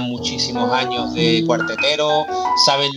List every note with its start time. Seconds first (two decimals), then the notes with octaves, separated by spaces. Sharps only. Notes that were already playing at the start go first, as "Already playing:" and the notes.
0.17 E1
0.55 B3
0.81 F#4
0.96 B1
1.17 E3
1.60 F6
1.78 D#7
2.09 G5
2.28 F#4
2.45 B5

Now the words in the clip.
muchísimos años de cuartetero, saben